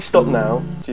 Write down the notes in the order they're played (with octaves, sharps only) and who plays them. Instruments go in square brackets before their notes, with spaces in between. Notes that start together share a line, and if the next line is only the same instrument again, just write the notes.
[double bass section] D3 F3 F#3 [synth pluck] A#3 F4 F#4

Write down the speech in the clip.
stop now? Do